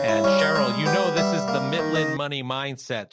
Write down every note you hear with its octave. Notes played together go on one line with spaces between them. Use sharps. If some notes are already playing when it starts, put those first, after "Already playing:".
Already playing: C#3
E4
G3 C#4
A#4
G#3 G#4
B3 G4
G3 E5
A#3
D#3
D#5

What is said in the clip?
And Cheryl, you know, this is the Mitlin money mindset.